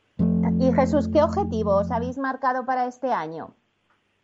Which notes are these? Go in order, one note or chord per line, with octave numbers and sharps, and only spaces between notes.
F2 F3 G#3 A3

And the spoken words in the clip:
Y Jesús, ¿qué objetivos habéis marcado para este año?